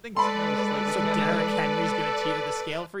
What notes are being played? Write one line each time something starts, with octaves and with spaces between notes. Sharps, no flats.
G#3 A4 B4 D5 B5 C6